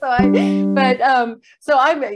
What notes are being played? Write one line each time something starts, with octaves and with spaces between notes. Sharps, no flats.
G3 D4